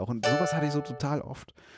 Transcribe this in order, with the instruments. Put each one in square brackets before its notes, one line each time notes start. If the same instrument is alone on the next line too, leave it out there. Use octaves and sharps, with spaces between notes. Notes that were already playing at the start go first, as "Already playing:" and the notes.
[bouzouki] A4 D5 F#5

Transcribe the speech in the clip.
auch. Und sowas hatte ich so total oft.